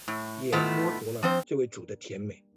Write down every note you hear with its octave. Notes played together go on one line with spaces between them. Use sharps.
A2
A2 D#3 A3 B3 E4 F4
F3 C4 C5